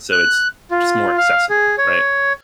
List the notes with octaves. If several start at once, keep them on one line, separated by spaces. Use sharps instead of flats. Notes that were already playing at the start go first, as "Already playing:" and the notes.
F#6
F4
F5
G#4
C#5